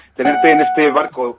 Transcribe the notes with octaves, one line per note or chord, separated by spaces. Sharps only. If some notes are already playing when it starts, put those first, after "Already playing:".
F#5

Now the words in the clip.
tenerte en este barco